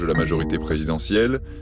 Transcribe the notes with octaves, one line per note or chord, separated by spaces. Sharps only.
D#3 A#6
D#2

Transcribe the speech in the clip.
de la majorité présidentielle,